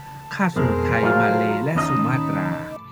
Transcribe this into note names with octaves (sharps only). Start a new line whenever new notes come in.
B1 F2 G#3 G#4 A#4 C5
F#3 F4
D#2 C#4 D#4 D#5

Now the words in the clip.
คาบสมุทรไทยมาเลและสุมาตรา